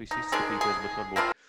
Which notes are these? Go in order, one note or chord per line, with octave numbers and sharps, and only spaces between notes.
D#4
D#3 G#3 D4 G#4
G#4
A#3 C4 D4 F4